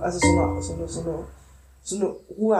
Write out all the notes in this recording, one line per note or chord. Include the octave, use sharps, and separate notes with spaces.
F2 D4 B4 A#5 C7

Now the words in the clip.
also so eine, so eine, so eine, so eine Ruhe